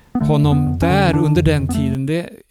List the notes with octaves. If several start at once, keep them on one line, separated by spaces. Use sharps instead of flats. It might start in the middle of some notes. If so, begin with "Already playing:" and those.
B3
D3 A3
F2
B3
F2
C#4
D3
C#4
D3 D4
F2
F2
B3
A3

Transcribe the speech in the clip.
honom där under den tiden, det